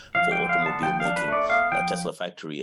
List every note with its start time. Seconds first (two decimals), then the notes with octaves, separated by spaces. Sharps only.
0.15 F3 F5
0.32 G5
0.37 D3
0.49 F5
0.60 B3
0.66 A5
0.82 F3 G5
1.00 F5
1.05 D4
1.16 B4
1.28 A3 D5
1.49 B3 F5
1.72 F3 G5